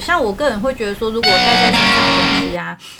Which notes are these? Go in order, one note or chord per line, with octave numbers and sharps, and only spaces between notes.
B1 F#5
A#3 C#4